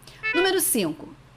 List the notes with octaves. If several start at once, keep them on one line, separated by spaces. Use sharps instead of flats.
A4
B4